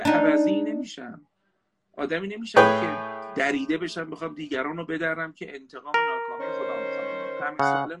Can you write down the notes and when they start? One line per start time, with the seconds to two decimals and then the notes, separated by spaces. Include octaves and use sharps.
0.05 D4 D#4
2.56 A2 G#4 B4 C#5 G5
5.94 A#4
6.40 D#3 C#4 C5
7.59 C#3 F5 F#5